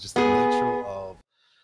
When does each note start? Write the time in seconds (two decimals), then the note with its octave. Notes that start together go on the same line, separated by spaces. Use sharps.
0.16 B3 G#4